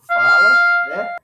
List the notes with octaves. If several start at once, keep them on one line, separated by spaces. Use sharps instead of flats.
F5